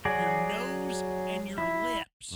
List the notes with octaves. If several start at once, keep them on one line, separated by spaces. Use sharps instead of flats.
F#3 F#4 G#4 D5
E4